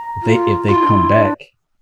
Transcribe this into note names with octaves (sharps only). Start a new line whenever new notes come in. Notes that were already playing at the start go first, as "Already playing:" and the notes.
Already playing: A#5
F4
F4 C6
E4
D4
E4
D4 D5